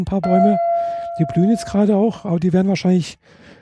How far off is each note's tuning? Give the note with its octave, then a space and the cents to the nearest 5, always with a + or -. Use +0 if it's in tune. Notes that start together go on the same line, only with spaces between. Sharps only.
F5 -40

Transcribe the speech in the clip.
ein paar Bäume. Die blühen jetzt gerade auch, aber die werden wahrscheinlich